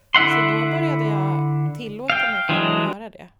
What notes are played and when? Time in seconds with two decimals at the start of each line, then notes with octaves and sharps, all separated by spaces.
0.15 D3 E4 E5 F#5 C6
2.10 F5 G5
2.49 E3 F#3 G#3 D4